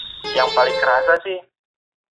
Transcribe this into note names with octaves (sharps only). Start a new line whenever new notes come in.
G#4
A4
A4
A4
C5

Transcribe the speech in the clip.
yang paling kerasa sih